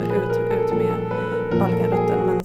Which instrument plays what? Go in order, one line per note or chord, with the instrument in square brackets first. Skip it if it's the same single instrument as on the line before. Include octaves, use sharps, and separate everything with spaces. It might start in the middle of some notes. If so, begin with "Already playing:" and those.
Already playing: [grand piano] A#2 F3 A#3 [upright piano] G#4
[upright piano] B4
A#4
A4
[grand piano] A#2 F3 A#3 [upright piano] A4
[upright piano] A4
B4
A#4
[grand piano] A#2 F3 A#3 [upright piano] A#4
[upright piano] A4
G#4
F#4